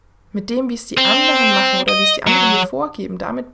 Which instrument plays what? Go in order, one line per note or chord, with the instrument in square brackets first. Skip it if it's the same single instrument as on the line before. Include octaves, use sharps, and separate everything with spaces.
[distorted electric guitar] C4
D#5
F#3